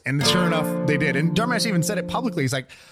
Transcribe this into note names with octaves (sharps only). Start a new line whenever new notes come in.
D3 F3 A#3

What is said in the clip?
And sure enough, they did. And Dharmesh even said it publicly. He's like.